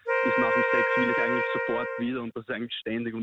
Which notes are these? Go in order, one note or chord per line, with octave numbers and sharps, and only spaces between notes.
A#4 C5